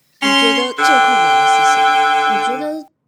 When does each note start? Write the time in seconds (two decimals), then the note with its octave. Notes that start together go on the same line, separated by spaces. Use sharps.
0.22 C#4 C6
0.78 D3 G5